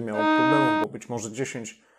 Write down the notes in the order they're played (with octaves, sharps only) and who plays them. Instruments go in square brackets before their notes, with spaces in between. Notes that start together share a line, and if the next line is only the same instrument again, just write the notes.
[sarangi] D#4